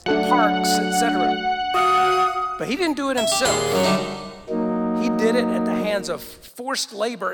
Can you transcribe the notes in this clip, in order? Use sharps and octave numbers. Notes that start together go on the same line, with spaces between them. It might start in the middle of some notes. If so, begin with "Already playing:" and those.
F#3 A3 D4 F#5
F#4 F5 D#6 C#7
E5
G4
D#2 A#2 G#3 B5 C6 D#6
F#2 F#3
D3 G3 A3 D#4
F#3 A#3 D#4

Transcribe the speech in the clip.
parks, etc. But he didn't do it himself. He did it at the hands of forced labor.